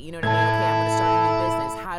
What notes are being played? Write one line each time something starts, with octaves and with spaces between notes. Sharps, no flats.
A2 E4 A4 A5 G#6